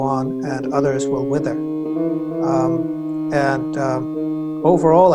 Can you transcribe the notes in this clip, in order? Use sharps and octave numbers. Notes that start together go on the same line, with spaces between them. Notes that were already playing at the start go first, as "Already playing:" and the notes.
Already playing: C3
D3
C#3
C3
C#3
C#3
D#3
D#3
E3
D#3
E3
D#3
D#3
D3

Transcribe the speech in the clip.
on and others will wither. Um, and um, overall,